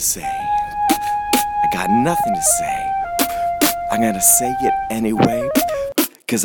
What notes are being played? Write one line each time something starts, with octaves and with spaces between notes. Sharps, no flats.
G5
G#5
G5
G#5
F5
G5
D#5
F5
G5
F5
G5
G5
G5
F5
D#5
C#5
D#5
F5
D#5
C#5